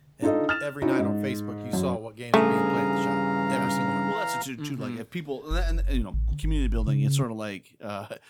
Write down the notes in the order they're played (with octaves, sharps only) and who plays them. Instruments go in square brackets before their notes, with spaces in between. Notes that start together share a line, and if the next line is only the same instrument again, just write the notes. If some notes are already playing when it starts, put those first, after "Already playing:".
[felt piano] D4 D#4 F4 A4 D#5
F6 A6 E7
C#4 D#4 E4 F#4
G#2
F#2
[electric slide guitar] G2 C#3 G#4 [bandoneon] E3 F5 A#5 [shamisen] A3
[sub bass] F#1
A1
G1
C#3